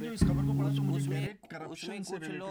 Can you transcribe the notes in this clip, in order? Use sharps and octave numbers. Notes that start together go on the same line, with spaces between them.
C#3